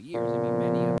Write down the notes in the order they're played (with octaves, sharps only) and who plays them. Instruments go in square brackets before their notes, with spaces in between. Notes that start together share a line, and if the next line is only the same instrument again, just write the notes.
[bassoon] A#2 [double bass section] C#3 F3 B3